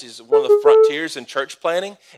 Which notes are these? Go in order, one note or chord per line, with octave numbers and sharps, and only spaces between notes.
A4
G#4
A4